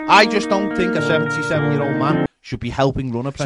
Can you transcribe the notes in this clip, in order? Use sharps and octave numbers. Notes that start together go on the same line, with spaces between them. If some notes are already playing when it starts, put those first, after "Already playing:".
Already playing: D#4
A#3
D#4
A#3
A#2 D3 A#4
A#4
A#2 D3 A#3
D#4
D3 F3 C4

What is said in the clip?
I just don't think a 77 year old man should be helping run a play.